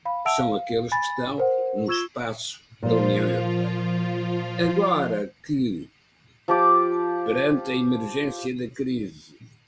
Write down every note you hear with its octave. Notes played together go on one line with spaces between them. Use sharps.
F5 B5
E5 F#5 A5 E6 D7 F7
F5
G#5 B5 A6
A#4 C5 F#5
F4 C#6 E6 G#6 E7 G7
A#2 F3 F4 C5
F3 G4 D6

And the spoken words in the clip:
que são aqueles que estão no espaço da União Europeia. Agora que perante a emergência da crise,